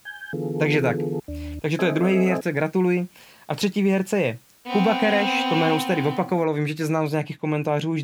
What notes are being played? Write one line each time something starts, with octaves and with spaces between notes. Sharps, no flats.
G#5 G6
D3 E3 B3 F4 G#4 A4
D#2 D4
C4 A4 C5 D#5 E5 G#5
B3 C4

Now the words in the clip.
Takže tak. Takže to je druhý výherce, gratuluji. A třetí výherce je Kuba Kereš, to jméno už tady opakovalo, vím, že tě znám z nějakých komentářů už